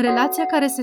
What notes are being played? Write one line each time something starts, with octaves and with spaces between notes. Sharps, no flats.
F#4 A4 C#5 F#5
F#5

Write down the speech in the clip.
relația care se